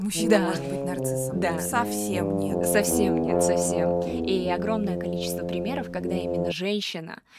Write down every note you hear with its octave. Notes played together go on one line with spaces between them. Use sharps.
E3
C#3
C3
F2
G#2
G2
F2
E2
F2
F2
E2
F2
F2
F2